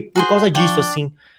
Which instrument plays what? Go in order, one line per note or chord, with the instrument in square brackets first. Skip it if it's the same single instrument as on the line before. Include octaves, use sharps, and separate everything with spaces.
[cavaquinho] F#4 G#4 C5
[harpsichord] F3 C#6 [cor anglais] D4 [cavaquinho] G5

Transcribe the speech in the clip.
por causa disso, assim,